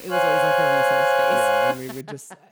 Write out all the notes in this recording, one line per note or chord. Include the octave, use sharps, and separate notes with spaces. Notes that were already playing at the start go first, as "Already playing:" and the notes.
C5 C#5 F5 G#5 F#6